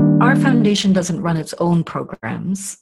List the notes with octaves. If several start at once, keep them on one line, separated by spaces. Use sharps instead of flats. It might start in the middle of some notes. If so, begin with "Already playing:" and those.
Already playing: D#3 G3 A#3 D4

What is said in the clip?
our foundation doesn't run its own programs.